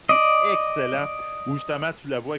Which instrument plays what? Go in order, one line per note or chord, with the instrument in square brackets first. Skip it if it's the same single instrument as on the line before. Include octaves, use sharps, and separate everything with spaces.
[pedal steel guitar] D5 D#5